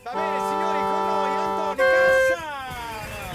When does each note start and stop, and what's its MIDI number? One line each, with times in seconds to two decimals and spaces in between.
0.14 1.72 55
0.14 1.72 69
1.78 2.17 66
1.78 2.33 72